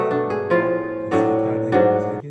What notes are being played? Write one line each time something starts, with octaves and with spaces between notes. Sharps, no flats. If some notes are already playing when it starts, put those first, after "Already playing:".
Already playing: B2 F#3 A3 B3
D4
G#4
A2 F3 F4
A2 F#3 D4
G#2 F#3 D4